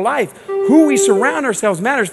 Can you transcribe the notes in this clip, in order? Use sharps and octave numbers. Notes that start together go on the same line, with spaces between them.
G4
B4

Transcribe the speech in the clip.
life who we surround ourselves matters.